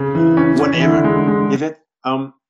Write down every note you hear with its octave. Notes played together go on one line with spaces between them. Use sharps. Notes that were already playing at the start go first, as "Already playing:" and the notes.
Already playing: C#3
E3
C#4
C#4
E3
D3 E4
G#3
G#3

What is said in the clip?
whatever. Jy weet, um